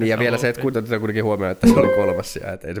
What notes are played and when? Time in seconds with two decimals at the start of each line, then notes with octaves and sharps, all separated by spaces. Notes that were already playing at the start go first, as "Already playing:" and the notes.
1.63 A#3
1.70 B4
1.77 C#5
1.83 C5